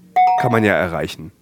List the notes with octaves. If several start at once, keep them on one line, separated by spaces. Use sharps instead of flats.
F#5
A#5
E5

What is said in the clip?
kann man ja erreichen.